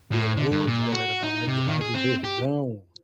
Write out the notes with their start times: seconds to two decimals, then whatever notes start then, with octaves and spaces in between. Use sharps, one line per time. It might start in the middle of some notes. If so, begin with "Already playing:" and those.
0.12 A2
0.37 D3
0.52 G2
0.67 A#2
0.92 F#4
1.23 D#4
1.47 C3
1.67 D#3
1.81 G#4
1.94 C4
2.24 G4